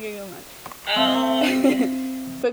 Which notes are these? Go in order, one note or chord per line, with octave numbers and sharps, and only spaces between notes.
C4 E5 F5 E6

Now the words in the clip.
que quedó mal. Ay, Fue